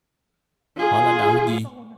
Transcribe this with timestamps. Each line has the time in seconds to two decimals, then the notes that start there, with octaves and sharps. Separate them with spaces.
0.77 F4 G#4